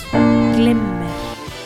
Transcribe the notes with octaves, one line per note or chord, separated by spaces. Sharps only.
A#2 A#3 D4